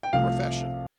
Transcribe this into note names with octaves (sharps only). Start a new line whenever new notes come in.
G5
C2 C3 F3 A3 F5